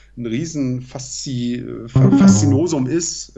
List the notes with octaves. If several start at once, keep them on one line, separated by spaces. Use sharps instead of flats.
C3
G3
C#4
G3
G#2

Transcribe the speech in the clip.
ein riesen Faszi, Faszinosum ist.